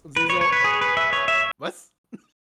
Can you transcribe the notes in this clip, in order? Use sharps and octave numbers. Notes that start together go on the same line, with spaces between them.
B4
C#5
C#5
B4
G#4
B4
E5
C#5
E5